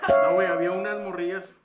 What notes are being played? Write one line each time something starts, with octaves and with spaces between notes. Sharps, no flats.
C#5 E5 F5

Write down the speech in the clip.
No, güey, había unas morrillas,